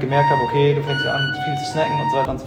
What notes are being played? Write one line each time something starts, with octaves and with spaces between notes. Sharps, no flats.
A#5
A#4
F#6
F#5
A#5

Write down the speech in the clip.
gemerkt habe, okay, du fängst ja an, viel zu snacken und so weiter und so